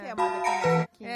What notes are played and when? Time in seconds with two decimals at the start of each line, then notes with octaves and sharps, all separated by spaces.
0.18 F#4 F5 A5 B5
0.44 F#5 A5 A#5 A#6 C#7 D7
0.61 E3 B4 F6 B6